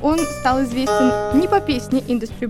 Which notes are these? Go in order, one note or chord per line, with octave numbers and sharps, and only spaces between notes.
D5
G#3